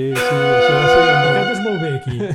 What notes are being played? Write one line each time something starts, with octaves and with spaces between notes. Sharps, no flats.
B3 F4 B4 F#5